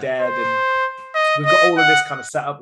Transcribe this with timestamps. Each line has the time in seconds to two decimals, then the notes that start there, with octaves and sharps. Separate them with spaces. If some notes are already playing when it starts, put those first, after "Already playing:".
0.21 C5
1.14 D#5
1.46 D#5
1.77 F#5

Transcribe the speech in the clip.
dead, and we've got all of this kind of set up.